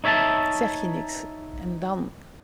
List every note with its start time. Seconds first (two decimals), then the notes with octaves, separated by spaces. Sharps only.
0.04 D#4 C#5 E5 G#5 A5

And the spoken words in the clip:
Zeg je niks. En dan